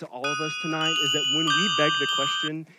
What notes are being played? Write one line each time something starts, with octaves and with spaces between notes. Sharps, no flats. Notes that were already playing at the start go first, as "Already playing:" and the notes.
D#6 F#6 D#7
F#7
F7
F#7
F#7
D6 G6 G7
G7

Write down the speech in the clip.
to all of us tonight is that when we beg the question,